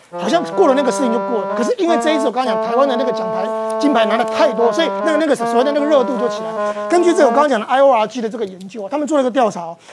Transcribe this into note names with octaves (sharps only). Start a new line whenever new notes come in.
F3
E3
G3
G#3
A#3
A3
A3
A#3
A3
G#3
G3
G#3
A#3
A3
A3
G3
G#3
A3
G#3
G#3
A3
A#3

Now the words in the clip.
好像过了那个事情就过了，可是因为这一次我刚刚讲台湾的那个奖牌金牌拿的太多，所以那个那个所谓的那个热度就起来。根据这我刚刚讲的 I O R G 的这个研究，他们做了一个调查，